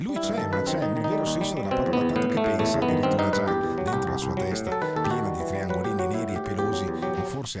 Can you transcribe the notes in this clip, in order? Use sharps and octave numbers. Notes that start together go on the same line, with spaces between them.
G3
E4
G2
D#3 A4
F#2 B4
D#3 C4
D#3 D#4
D#3
D#4
G3
D#2
G3
G3
B2 C4
E2
B3
E2
A2 B3
A2
A3
A2
E2 A3
E2
B3
D#3
G2 C4
G2 D#4
G2 B4
E2 G4
E2
F#3
F#4
C2 G4
C2
C2
F#3
A2
F#3 A4
D#3 B4
D#2 A4
G4
D#3 F#4
G3
E3
G3
F#3 B4
A2 G4
F#3 F#4
A2 E4
A2
G4
A2
E2 G4
F#3
E2
F#3 G4
F#3